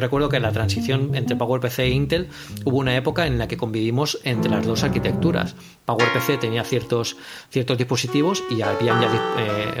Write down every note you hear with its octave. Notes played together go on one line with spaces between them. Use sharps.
D1
C#3
G#2
G2
A#3
B2
C#3
B3
C#2
D3
G#2
D4
A#1
C2
F3
F#2 E3 F3 A3
C2 G#2 C3 F#3 G3
A1 F2
C#4 F4 A#4
F#4
C#4 A4
E3 F#3 G4
E4 E5